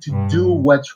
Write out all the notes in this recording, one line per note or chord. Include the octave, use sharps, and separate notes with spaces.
G2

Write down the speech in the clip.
to do what's